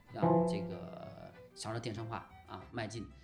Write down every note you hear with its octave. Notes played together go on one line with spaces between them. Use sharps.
E3 F3